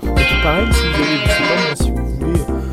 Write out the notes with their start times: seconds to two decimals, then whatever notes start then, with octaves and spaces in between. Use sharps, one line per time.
0.17 C4 F6 C7 D#7 G7
0.73 A#3
0.94 G3
1.02 G#3
1.29 G#3 G6 C7 F7
1.43 G3
1.57 A#3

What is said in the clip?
Et puis pareil, si vous avez, je sais pas moi, si vous voulez